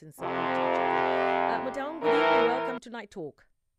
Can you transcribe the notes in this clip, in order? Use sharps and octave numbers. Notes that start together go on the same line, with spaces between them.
F2 C3
A2 E3 A#4